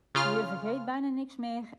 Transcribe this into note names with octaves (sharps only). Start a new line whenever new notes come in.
C#3 F4 F6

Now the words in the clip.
je vergeet bijna niks meer.